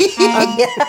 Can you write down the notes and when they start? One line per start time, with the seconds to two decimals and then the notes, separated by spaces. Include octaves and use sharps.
0.17 A#3